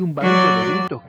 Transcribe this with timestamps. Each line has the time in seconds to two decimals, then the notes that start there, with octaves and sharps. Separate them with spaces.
0.22 F#3 D5